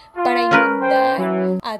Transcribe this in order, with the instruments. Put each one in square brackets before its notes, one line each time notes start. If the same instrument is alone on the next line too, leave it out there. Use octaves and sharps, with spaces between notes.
[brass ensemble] F4
[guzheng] C#4 A#4 B4
[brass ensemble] C5 [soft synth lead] G5
[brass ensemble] E3 [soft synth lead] F#3